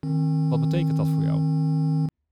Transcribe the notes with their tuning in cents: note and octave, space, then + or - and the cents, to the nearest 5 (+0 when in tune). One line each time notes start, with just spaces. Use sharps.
D#3 +0 C4 +40